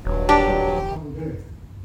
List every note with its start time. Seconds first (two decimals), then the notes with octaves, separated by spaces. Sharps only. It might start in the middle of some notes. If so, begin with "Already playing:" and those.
0.05 D#1 G2 F#3
0.29 D4 G4